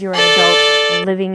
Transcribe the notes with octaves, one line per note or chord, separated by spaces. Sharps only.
A4 D5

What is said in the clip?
you're an adult living